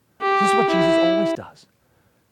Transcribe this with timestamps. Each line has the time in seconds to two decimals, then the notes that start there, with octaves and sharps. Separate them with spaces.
0.21 G4
0.69 E4